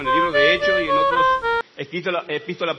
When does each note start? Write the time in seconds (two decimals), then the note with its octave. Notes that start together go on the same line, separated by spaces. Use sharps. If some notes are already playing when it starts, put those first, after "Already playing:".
0.06 C5
0.33 D5
0.61 D5
0.88 C#5
1.12 B4
1.16 C5
1.43 A#4